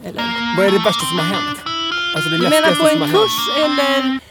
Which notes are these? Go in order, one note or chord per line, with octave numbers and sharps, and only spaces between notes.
A#3
A3
A#3
C4
D4
D4
E4
F4
F4
E4
D4
A3
A#3
C4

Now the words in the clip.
Eller? Vad är det värsta som har hänt? Alltså det Du menar på en kurs eller,